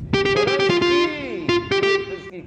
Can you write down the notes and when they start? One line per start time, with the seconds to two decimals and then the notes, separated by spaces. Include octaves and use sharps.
0.14 G4
0.26 G4
0.36 G#4
0.47 G4
0.60 G4
0.70 F4
0.82 F4
1.49 F4
1.72 G4
1.83 G4